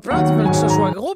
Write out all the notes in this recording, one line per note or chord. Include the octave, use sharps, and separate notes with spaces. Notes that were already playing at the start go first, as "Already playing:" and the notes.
D#2 D#3 F#3 F#5
G#2 D#3 F#3 G#5
A#5